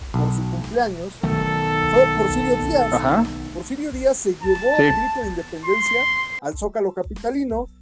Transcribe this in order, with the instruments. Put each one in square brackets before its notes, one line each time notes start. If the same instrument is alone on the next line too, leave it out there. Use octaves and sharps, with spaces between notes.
[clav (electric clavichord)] B1
[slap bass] B1 D#3 A3 [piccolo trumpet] A4
[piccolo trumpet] A5
C6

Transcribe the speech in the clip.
por su cumpleaños, fue Porfirio Díaz. Porfirio Díaz se llevó el grito de independencia al Zócalo Capitalino